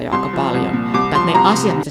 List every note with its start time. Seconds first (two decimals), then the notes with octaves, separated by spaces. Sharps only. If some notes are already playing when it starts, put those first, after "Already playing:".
0.12 C2 C6
0.33 F3
0.54 C2
0.73 A#2
0.94 C2 D6
1.14 F3 C6
1.35 C2 A#5
1.56 C3